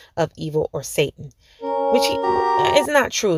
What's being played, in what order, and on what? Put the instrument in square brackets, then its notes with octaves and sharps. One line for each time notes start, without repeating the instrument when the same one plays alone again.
[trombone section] C#4 [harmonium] A#4
[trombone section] F#4 [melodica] G4 A#5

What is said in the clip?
of evil or Satan, which he, is not true.